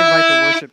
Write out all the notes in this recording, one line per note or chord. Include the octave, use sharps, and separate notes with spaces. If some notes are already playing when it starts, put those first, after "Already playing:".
Already playing: E4